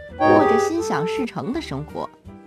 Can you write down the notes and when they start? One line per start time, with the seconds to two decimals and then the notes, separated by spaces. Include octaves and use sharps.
0.20 G#2 B2 D#4 C#5 G5
0.38 G4 G#4
0.78 A4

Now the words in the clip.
过着心想事成的生活。